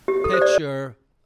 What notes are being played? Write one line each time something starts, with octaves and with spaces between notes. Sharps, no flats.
G4
A4
C5
D5